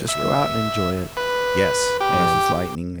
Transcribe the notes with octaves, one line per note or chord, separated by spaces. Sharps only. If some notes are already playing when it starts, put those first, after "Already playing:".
E5
B4
G4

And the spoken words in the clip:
Just go really. out and enjoy it. Yes, unless and lightning.